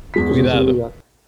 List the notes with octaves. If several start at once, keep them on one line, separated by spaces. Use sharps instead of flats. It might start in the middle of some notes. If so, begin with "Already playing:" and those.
E2 G#3 B6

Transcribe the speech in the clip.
cuidado.